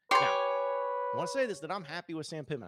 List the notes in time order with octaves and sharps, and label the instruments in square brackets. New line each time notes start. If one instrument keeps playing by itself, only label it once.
[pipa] G4 [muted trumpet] B4 [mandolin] C#5 G#5 [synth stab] C6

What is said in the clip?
Now, I want to say this that I'm happy with Sam Pittman.